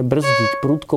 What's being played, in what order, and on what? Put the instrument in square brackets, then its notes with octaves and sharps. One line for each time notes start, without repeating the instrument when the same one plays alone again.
[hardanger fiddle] C#5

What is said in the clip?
brzdiť, prúdko